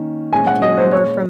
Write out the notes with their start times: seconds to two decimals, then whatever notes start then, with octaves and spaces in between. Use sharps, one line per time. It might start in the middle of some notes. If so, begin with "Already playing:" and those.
Already playing: D#3 A#3 C#4
0.32 A#2 G#3 C#4 G#5
0.47 F#5
0.62 D#5
0.78 C5
0.92 C#5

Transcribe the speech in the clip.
if you remember from